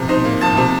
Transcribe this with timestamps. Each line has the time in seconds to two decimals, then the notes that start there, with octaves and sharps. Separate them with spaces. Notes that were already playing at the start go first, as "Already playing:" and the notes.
Already playing: C3 F3
0.08 D#4 C5
0.24 A#3
0.41 F3 A5
0.57 C3